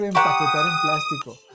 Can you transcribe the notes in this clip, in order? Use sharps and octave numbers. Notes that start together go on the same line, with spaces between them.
G4 F#5 A#5 C6 C#6 D#6